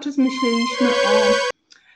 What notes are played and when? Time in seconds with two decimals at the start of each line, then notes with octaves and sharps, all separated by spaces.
0.18 C6
0.69 B4 C#5 C#6 G6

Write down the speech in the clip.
czas myśleliśmy o,